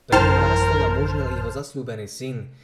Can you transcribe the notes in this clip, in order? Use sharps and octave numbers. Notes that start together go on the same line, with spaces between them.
A1 F#2 E4 A#4 C5 G5 A5 F6